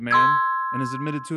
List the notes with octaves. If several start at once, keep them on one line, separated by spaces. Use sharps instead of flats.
C6 E6 G#6